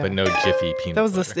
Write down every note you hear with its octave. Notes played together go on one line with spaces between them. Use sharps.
D5
G#5
C5